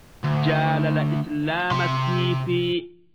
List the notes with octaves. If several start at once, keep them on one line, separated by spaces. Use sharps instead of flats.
D2
C3 C6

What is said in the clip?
Jaalala islaamatii fi